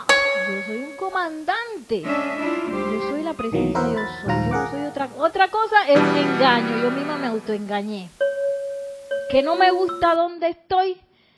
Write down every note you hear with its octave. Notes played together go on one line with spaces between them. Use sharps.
C#5
G#3 C#4 D4 D#5 E5
D4 E4 F4
D2 G3 G4 C5
D#6
B1 D#3 E3 F#3 A#3
E2 E4 A#4 C5 E5 F#5
B5 A6
A#1 D#2 G#2 F3 F4 A#5
G#4 A#4 F#5 D6
B2 E3 G3 B3
C#5
C#5
F4
E6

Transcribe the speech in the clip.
yo soy un comandante y yo soy la presencia yo soy, yo no soy otra otra cosa es un engaño, yo misma me autoengañé. Que no me gusta donde estoy,